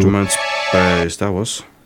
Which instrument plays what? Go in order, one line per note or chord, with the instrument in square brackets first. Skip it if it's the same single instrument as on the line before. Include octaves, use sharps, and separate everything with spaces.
[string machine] C#5 D5 E5 G#5 A5 C#6